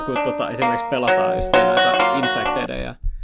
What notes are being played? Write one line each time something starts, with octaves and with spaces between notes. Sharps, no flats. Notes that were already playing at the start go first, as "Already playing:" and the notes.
Already playing: D#4
D4
A#3
F#3
F#3 F4
F#4
F#4
A#3 F4
F#4
D4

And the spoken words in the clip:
kun tota, esimerkiksi pelataan just näitä infectedeja,